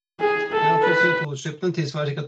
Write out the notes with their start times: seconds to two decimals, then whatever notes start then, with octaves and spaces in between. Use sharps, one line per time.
0.20 G#4
0.52 A4
0.83 B4